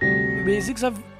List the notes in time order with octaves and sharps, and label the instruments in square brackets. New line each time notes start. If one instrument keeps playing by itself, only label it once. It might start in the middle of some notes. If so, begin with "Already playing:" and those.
[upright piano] D2 C3 G3 [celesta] A#6